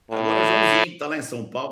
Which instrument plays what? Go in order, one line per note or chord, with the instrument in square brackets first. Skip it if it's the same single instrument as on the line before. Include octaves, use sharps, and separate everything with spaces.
[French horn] A2